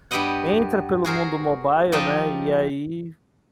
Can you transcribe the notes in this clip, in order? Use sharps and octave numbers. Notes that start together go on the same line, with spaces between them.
G2 B3 G4 B4 D#5 F#5
F#4 G#4 A#4 C5
F3 D#4 G4 D#5 A5